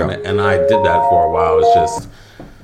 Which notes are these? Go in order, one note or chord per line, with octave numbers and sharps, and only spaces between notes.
G#4
G#4
C#5
C#5
A#5
F5
F5
F5
A#4
A#4
F5
A#5